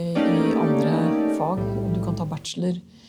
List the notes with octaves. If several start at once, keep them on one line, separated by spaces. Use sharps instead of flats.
A3 A#3 C#4 D#4 G4 D5
B1 A2 G3